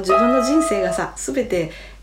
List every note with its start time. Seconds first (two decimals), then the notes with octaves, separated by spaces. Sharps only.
0.09 D#5 E5 G#5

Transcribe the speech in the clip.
自分の人生がさ全て